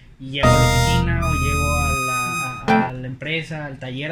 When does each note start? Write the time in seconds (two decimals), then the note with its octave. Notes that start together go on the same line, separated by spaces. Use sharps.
0.43 D#1 B2 A#4 D#5 F5
1.22 D#6
2.68 F2 A3 G5